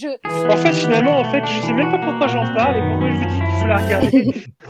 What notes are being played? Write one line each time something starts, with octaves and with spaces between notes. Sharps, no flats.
E3 G#4
B3
D#3 G4
B3
B2 F#4
A3
B2 D4
E3
F#4
A#3
A#2 F#4
C4
F#2 B3
D#3
F#2 C#4
F3
E4
A3
C4